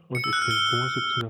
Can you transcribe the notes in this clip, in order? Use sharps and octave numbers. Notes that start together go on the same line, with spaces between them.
C#7
E6
F#6
F6
G7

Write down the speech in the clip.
und ich bin Vorsitzender